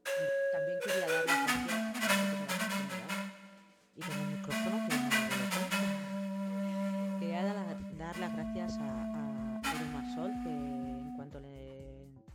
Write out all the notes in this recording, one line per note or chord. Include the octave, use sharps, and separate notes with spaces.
C#5
B4
C#5
B4
C#4
B3
A3
B3
A3
G3
F#3
A3
G3
F#3
G3
F#3
G3
A3
B3
A3
G3
F#3
G3
A3
C#4
B3